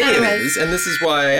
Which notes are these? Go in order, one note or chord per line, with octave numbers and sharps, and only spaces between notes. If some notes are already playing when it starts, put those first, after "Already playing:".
F6 G6 A6 D7 D#7
A#6 C7 E7
F#6 A6 B6